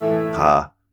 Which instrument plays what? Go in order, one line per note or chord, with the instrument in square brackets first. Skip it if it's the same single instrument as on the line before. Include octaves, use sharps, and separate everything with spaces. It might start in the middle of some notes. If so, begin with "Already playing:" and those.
Already playing: [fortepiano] A2 E3 A3 E5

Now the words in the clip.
他